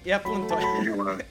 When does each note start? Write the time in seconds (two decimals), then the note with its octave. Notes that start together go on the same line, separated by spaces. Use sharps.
0.25 F#3 B5
0.42 A3
0.50 A5
0.60 F#3 B5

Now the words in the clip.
e appunto Meno male.